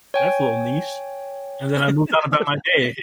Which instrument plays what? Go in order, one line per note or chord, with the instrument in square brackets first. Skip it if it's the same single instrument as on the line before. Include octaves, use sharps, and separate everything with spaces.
[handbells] C#5 G5 G#5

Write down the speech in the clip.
that's a little niche." And then I moved on about my day.